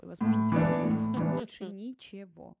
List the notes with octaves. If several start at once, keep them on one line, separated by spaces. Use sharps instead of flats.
A2
E3 B3 D4
A2
E3 B3 D4